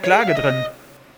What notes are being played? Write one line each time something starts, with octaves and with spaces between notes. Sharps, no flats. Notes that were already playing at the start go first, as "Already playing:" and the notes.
C#5
G#4
F5
E5
D#5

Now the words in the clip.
Klage drin.